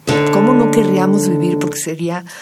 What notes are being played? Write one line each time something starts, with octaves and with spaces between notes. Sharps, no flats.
D#2 D3